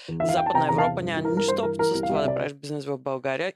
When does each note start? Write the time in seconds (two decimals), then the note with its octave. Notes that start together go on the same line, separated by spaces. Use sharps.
0.08 E2
0.20 E3 E5
0.29 F5
0.37 E3 G5
0.46 A5
0.54 C3 G5 A#5
0.68 E2 A#5
0.78 F5 A5
0.86 C3
1.01 G2
1.17 E3
1.25 A#4
1.32 G2
1.37 A#4
1.47 G2 C5
1.63 E3 A#4
1.79 E3 A#4
1.95 C2
2.03 F5
2.09 C2
2.15 E5
2.25 C3 D5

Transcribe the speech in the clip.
Западна Европа няма нищо общо с това да правиш бизнес в България.